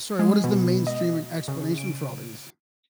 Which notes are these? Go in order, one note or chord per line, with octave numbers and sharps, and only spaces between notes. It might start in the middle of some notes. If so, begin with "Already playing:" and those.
G#3
B2
D#5
C#3
D7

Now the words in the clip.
Sorry, what is the mainstream explanation for all these?